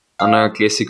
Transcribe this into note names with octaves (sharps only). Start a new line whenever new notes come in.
F5